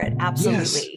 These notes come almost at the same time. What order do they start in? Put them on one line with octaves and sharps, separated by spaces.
G#3 A#2 C#3 B3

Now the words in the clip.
it. Absolutely.